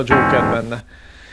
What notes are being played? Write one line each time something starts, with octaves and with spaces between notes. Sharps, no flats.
E2 G#2 B2 D3 C4 C#4